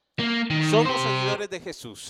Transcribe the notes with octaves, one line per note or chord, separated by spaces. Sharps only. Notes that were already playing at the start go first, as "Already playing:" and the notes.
A#3
D#3
G4 C5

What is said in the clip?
Somos seguidores de Jesús.